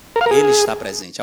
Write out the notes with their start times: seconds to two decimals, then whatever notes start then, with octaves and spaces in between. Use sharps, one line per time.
0.16 A#4
0.21 F5
0.26 A#4
0.31 G#4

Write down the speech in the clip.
Ele está presente.